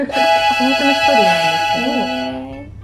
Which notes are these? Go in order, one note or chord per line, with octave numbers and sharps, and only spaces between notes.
E5 G#5 F#6